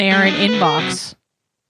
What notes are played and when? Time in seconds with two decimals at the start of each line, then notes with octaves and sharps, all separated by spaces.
0.12 G#3
0.26 D4 D#4
0.48 D3 B4
0.64 A#4
0.78 C3 F#3